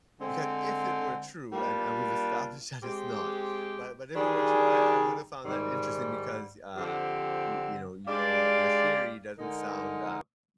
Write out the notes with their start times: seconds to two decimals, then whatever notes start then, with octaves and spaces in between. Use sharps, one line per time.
0.20 D3 G#3 C4
1.51 G3 A#3 D4 F4
2.83 G#3 C4 G4
4.14 D#3 G3 D4 G#4
5.44 G#2 D#3 G3
6.76 D3 F3 C4 G4
8.06 G#3 D4 G4 D5 F5
9.38 D3 G#3 D#4 A#4